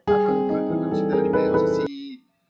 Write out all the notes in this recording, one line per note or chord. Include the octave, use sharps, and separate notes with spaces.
G3 G#4
C4
D#4
E3
G3 A4
C4 G#4 A#4
D#4 A4 B4
E3 A4 B4